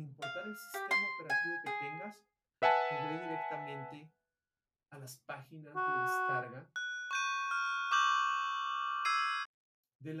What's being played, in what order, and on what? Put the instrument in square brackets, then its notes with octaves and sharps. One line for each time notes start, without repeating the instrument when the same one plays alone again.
[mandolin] F5
G4
C6
G#5
G#4
[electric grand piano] B4 E5 F#5 G#5 A5
[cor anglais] F#4
[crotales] F#6
C#6 G6 D#7
F6
C#6 D6 E6 G6 F#7
E6 G#6 C7 D#7